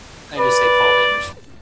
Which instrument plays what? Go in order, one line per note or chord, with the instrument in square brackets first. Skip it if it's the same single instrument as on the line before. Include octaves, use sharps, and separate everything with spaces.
[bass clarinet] B4 [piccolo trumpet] D5